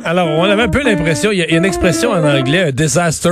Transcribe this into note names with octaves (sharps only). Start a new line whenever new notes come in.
E4
E4
D#4
D#4
D4
E4
F4
E4
E4
C#4
C4
D4
E4
F4